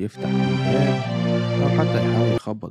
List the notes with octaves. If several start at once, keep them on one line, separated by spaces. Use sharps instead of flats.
C3 G3 G5
E5
A#2 F3 D5
D5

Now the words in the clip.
يفتح بيه الباب أو حتى يحاول يخبط